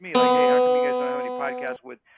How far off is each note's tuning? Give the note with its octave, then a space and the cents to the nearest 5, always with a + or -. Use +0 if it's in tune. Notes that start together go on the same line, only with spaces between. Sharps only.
B3 +25